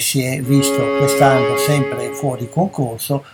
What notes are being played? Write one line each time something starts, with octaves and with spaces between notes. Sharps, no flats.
C#4 G#4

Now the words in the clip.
si è visto quest'anno sempre fuori concorso,